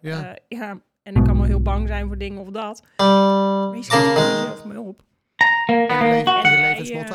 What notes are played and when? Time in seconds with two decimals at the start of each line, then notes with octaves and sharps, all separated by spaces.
1.16 B1 G#2 B2
3.00 G3
3.90 C#3 A#3 A5 A#5 D6
4.16 D#3 G#3
5.41 A#5
5.69 A#3
5.90 B3
6.01 A#3
6.27 F#4
6.45 F#5